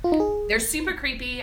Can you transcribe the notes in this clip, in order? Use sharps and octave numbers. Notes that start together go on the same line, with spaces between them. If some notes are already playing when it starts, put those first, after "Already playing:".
F4
D#4
G#4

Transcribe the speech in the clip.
They're super creepy.